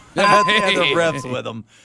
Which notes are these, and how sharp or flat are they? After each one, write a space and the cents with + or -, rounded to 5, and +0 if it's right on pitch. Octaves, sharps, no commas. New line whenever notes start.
C6 -35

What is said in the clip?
I bet they had the refs with them.